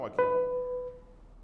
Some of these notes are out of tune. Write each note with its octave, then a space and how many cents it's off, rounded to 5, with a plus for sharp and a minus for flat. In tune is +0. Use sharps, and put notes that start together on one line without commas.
B4 +15